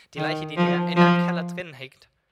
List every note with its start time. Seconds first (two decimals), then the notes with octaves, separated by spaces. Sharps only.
0.17 D#3
0.57 F3
0.96 F3